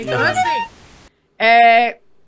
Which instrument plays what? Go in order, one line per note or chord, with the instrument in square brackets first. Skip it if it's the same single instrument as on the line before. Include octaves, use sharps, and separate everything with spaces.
[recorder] D#5
A#4
D#5
F#5
A#5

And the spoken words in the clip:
Então, Aham. assim, é,